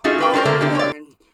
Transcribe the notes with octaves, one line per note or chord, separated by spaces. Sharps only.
A3 C#4 D#4 F4 F#4 G#4
A#4 B4 G5
D4 F#4 G4 A#4 C5
D3 A3 A#3 A#4
D3 B3 G4
C#5 D5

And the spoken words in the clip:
are one.